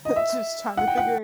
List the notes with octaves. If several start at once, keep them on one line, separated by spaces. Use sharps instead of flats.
D#5
E5
F#5
G5
F#5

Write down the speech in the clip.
Mhm. just trying to figure